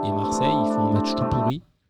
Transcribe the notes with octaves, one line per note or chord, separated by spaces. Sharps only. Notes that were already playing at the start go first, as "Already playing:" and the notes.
Already playing: G2 E3 G3 D4 E4 G4
A3
C4
D4
A2 G3 E4
E4
D4
C4
G2 D3 G3 A3